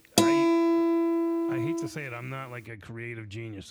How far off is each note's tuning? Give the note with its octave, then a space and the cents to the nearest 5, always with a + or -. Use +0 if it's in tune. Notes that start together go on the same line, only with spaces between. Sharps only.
E4 +25